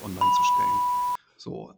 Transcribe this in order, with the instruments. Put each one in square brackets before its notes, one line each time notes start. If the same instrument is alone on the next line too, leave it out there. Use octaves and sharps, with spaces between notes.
[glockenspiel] B5